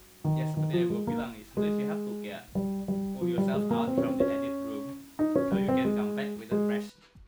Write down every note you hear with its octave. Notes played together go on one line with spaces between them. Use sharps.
D#3
D#3
F3
G#3
A#3
G#3
G3
G3
F3
G3
G#3
A#3
C4
C#4
C4
C#4
D#4
C#4
G3
C4
G#3
G#3